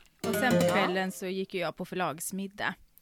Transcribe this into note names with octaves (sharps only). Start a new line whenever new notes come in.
G3
G#3
F3
F3
D#3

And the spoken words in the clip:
Och sen på Ja. kvällen så gick jag på förlagsmiddag.